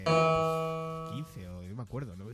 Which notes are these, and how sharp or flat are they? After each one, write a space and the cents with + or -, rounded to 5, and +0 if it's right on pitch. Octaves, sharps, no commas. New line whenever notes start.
E3 -35